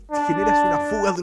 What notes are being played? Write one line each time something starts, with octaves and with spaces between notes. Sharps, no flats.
D4